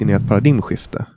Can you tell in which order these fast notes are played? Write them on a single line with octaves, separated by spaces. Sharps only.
D3 F#3 A#2